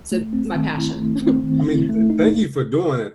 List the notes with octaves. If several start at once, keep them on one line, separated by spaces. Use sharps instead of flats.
A3
C4
D#3
E4
A3
C4
D#3
E4
A3
D#4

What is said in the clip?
so it's my passion. I mean, thank you for doing it.